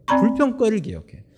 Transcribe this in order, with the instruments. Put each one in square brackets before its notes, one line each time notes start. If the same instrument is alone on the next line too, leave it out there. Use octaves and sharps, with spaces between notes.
[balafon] C4 D5 A#5 B5 C#6